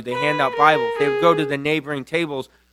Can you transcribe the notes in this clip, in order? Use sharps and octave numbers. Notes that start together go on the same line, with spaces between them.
B4
A#4
G#4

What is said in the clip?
They hand out Bibles. They would go to the neighboring tables